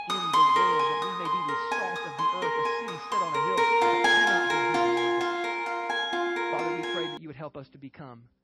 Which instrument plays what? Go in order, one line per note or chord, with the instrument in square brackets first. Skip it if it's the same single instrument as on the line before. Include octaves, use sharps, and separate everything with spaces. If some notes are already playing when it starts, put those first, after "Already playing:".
Already playing: [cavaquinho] G#5
D#6
C6
A#4
G#5
D#6
C6
A#4
G#5
D#6
C6
A#4
G#5
D#6
C6
A#4
A#4
F4
G#5
F4
A#4
F4
G#5
F4
A#4
F4
G#5
F4
A#4
F4
G#5